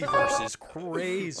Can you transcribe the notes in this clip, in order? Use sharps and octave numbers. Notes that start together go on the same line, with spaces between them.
D6
C#5
G#5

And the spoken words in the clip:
multiverse is crazy.